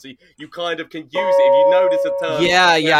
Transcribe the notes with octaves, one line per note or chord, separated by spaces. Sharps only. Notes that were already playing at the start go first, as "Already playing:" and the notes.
C#5 A#5